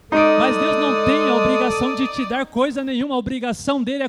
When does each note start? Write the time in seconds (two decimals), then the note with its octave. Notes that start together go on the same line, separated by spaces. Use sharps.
0.12 G#3 D#4 A4 D5 D#6 D7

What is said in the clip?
Mas Deus não tem a obrigação de te dar coisa nenhuma, a obrigação dele é